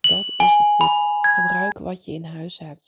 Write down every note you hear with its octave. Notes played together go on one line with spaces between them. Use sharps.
F#7
G#5
B5
G#6